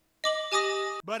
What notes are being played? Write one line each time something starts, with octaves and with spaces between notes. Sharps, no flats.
D#5 D6 F#7
G4 G#5 D6 D#6 A#6